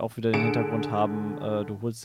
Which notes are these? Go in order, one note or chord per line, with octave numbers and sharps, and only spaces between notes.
D3 G#4 C#7 D7 E7